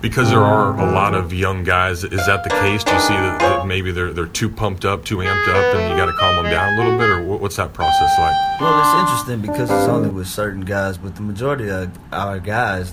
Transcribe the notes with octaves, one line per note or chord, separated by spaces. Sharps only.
G#2 C3
G#2 E3
F5
A#3 B3 D4
A#3
D#3 E3 G#3 D4
F4 G#4 C5 C#5
G#4
B3
A3
G4
E6
D#5
G#3
G#5
F#4
G#4
G5
D4 C6
D4
C4 D4 G4 B4 F5
D#3 G#3 C#4